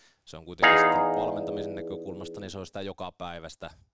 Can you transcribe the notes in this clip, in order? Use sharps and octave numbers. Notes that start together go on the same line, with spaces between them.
E2 D#4 G#4 F5